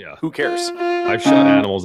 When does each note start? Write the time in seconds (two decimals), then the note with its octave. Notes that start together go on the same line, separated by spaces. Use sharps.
0.41 F4
0.77 F4
1.26 C#3 D#4